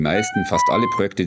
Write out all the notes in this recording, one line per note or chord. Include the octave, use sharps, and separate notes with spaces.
F#5
G5
B5
C6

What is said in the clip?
meisten, fast alle Projekte,